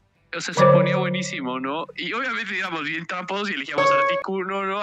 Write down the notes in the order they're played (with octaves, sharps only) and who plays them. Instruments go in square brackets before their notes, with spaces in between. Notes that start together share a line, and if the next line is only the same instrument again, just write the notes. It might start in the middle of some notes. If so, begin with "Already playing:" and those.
[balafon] D3 F#3 C5 C#5 D6
[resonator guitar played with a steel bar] C#5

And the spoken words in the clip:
O sea, se ponía buenísimo, ¿no? Y obviamente íbamos bien tramposos y elegíamos Articuno, ¿no?